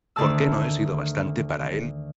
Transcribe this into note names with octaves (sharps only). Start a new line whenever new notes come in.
D2 D3 D#3 A5 E6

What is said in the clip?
¿Por qué no he sido bastante para él?